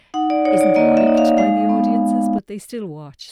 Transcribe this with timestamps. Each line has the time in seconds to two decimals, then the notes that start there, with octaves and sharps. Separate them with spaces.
0.14 D#4 F#5
0.30 D5
0.45 D#4 C#5
0.61 D5
0.76 A#3 D#5
0.97 E5
1.07 D#4
1.17 F5
1.38 G#3 F5
1.69 B3